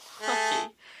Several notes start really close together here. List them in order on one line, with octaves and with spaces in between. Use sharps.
A3 G#4 A4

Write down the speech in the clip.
ok.